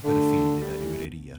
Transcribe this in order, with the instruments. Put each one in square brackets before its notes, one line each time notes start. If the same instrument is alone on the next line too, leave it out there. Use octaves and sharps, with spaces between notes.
[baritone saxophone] D3 [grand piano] A3
[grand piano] G3
E3